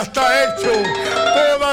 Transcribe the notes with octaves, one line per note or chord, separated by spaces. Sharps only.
E5
G#5
G#5
A#5
E5
D#5
F5
E5
F5
F#5